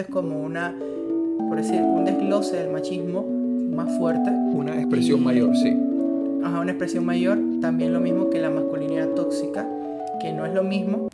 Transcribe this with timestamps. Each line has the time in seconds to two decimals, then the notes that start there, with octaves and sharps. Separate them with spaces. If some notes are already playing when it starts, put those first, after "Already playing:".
0.09 C#4
0.23 G4 B4
0.37 C#4
0.52 C#4
0.67 G4
0.81 A4 D5
0.96 E4
1.10 E4
1.25 E4
1.39 A3 G5
1.54 A4
1.69 E4 F#5
1.76 E5
1.83 C#4 F#5
1.98 A4 D5
2.13 D4
2.27 F#4 C#5
2.41 F#4
2.56 A4 C#5
2.71 D4
2.85 F#4
2.99 A4
3.14 B3 C#5
3.29 B3
3.44 A4
3.58 B3
3.73 D4 D5
3.87 B3 E5
4.02 A4 G5
4.12 G5
4.16 B3 F#5
4.31 G4
4.46 G4
4.60 G4
4.75 B3
4.90 B3
5.04 B3
5.18 B3
5.33 B3 D5
5.47 C#4 E5
5.62 A4
5.77 C#4
5.91 E4
5.99 C#5
6.05 C#4 D5
6.21 A4
6.35 C#4
6.50 A4
6.64 A4
6.79 E4
6.94 B3
7.08 A4
7.22 E4
7.37 B3
7.52 B3
7.67 B3
7.81 A4 C#5
7.95 C#4 D5
8.09 E4 C#5
8.25 E4
8.40 C#4 C#5
8.54 A4
8.59 C#5
8.68 C#4
8.78 E4 C#5
8.91 B4
8.97 A4 C#5
9.12 D4
9.26 A4
9.41 A4
9.55 D4 G5
9.71 A4 F#5
9.85 A4 E5
10.00 A4 F#5
10.14 A3 F#5
10.28 G4
10.38 C#5
10.43 G4 B4
10.58 G4 C#5
10.72 A3
10.87 G4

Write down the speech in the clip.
es como una, por decir, un desglose del machismo más fuerte. Una expresión mayor, sí. Ajá, una expresión mayor. También lo mismo que la masculinidad tóxica, que no es lo mismo,